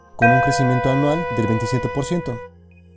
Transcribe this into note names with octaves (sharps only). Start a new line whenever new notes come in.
B4 F5 G6 D#7